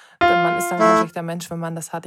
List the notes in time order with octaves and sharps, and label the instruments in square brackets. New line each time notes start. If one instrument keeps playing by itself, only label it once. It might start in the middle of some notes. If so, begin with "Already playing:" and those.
[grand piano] F4
[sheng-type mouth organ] A3 E4